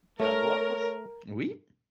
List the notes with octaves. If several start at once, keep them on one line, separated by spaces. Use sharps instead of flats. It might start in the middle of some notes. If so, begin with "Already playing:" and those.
A3 A#4 C#5